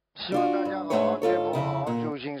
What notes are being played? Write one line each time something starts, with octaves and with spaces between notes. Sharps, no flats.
D4 F4 F#4
G2
G#2 B2 A3 G#4 B4 C#5
G#2 F4 A4 C#5
F2 G#2 C#3 E4
A#2 F#5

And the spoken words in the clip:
希望大家好好学佛，好好修心。